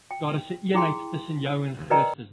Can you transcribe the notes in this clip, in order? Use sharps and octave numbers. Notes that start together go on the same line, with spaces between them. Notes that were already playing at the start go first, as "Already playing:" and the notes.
G5
E4 G#4 G5 C6
A#4 B4 D5 D#5 G5 A#5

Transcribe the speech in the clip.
daar is 'n eenheid tussen jou en Christus.